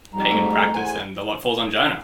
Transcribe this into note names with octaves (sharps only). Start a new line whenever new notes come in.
F2 G#2 G3 A#5
A3
E2 C5 F#5 G#5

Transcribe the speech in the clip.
pagan practice, and the lot falls on Jonah.